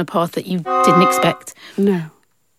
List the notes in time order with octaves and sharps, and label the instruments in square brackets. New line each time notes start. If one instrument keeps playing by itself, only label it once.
[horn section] C4 F#4 C5 [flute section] D#6